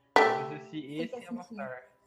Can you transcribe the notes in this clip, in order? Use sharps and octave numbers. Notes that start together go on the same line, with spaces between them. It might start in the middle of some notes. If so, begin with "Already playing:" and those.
A3 G4